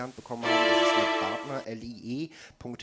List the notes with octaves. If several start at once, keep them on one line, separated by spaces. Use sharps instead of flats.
E4 F4 A4 D5 E5